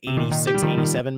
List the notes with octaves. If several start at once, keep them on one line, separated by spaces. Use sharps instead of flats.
C3
A#2 D#3
D#3
G4
G3
D#3 F3
D#3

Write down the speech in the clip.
86, 87